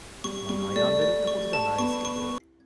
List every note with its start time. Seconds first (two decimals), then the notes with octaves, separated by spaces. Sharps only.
0.24 G3 C#6
0.49 G3 C#6
0.75 A3 D5
1.02 D5
1.27 C#6
1.53 A5
1.78 B3 C#6
2.05 C#6